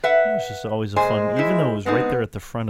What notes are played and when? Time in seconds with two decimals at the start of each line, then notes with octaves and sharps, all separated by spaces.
0.04 B4 E5 F#5
0.96 A#2 G#3 C5 G#5
1.36 E4 C5
1.86 G#3 B3 C4 D#4